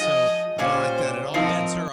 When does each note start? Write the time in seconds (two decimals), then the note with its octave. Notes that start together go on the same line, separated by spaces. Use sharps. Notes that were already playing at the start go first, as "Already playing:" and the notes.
Already playing: F3 G#3 D#4 D#5
0.59 A#2 G3 C#4 C5
1.34 F3 C4 D#4 A#4